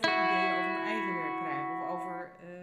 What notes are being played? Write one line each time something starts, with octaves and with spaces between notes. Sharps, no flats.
E4 F#4